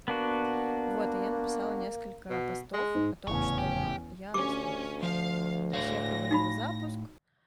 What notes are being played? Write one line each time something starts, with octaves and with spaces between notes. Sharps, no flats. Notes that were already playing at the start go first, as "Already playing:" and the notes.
A#3 B3 D4 F#4
B2
G#3
G#2
F1 E2 A2 C#3 C#4 C#5
G4
D2 C#4 G4 D6
F3 F5
A2 C#5 F5 A#6
D#4 F#4 B5